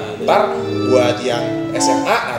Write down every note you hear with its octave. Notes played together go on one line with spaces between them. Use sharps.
A#3 G4
G#2 D6 E6 A6
D3 E4 E5
C#4 C5 F#5 A5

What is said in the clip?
gitu. ntar buat yang SMA, nah